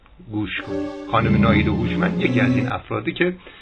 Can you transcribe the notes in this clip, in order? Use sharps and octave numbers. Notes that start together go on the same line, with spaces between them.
D4 G4 C#5
E2 C#3 G3 G#3 A5 C6
F3 D4 G#4
B2 B3 C4 C#5 E6 B6